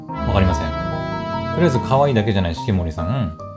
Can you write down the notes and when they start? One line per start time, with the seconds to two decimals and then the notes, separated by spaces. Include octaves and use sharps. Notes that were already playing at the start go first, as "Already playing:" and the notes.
0.14 D2 G#3 E4
0.72 G#1 D#3 F#3 E4
1.14 F#1 B2 A3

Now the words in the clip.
う？わかりません。とりあえず、可愛いだけじゃない式守さん、